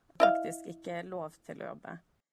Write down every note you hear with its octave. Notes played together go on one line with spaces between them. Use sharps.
E4 D#5 F5